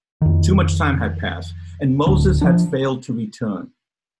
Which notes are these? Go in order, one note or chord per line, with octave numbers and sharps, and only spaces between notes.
F2 D#3
D1 D3 D4
F3 D4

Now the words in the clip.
Too much time had passed, and Moses had failed to return.